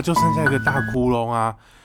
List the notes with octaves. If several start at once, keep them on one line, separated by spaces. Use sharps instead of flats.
A2 B5
A2 F#6
F#6
A2 G#6